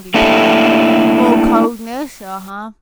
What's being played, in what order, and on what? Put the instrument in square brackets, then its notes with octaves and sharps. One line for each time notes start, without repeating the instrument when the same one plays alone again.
[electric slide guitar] A3 A#3 D4 E4 G4 A4